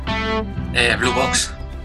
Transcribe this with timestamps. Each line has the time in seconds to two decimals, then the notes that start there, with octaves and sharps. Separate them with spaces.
0.08 A2 G3 A3 C4
0.56 E2 B2 F#3
1.04 E2 B2 F#3 B3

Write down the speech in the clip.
Eh, Blue Box.